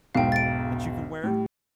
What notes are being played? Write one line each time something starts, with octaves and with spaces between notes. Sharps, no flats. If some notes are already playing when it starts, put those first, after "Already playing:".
E1 B1 G#2 F5 G5
A6 D7
A2 G3